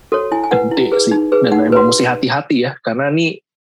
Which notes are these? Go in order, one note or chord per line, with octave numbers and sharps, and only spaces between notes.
F#4 A4 C#5
E4 G#5
G#5
B4 F#5
E4
G#4 B4
D#4
G#4 B4
D#4 F#5
F#4 B4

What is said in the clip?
gede sih dan emang mesti hati-hati ya karena ini